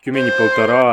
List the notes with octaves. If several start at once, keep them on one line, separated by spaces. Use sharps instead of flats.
C5